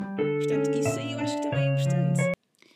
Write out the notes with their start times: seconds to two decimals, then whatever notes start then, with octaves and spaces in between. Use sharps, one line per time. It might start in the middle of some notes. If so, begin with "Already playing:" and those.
Already playing: G3
0.18 D3 A4
0.52 C#4
0.85 A#2 E5
1.19 D4
1.52 C#3 C#5
1.86 F3
2.19 C#5